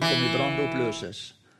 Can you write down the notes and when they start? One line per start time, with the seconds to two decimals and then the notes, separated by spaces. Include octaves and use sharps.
0.02 E3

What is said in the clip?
komme i brann og oppløses,